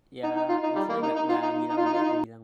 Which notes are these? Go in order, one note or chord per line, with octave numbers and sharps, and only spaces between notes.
D#4
D#4
F4
D#4
G3
A#3
D#4
D#4
F4
D#4
D#4
F4
D#4
F4
D#4